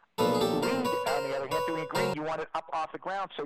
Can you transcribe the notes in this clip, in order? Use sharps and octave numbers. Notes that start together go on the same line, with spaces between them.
B1 A#2 F3 A4 B4
G#4
G4 A4
A#4 C5
B4 C#5
A#4 C5
B4 C#5
C#3 F#3 A#4 C5